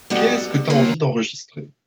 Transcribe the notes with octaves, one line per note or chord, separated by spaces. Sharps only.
G3 B3 D#4 F#4 A4
D#3 F#3 A#3 C#4 F4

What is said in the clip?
qu'est-ce que tu as envie d'enregistrer?